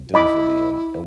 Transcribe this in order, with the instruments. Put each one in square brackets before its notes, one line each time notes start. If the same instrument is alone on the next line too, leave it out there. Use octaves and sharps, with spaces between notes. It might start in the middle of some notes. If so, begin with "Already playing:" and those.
[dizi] E4 [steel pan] D#5 B5 D6